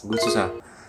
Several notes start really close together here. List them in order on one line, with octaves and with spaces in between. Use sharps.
A#4 E5 F4 G#4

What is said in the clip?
Gue susah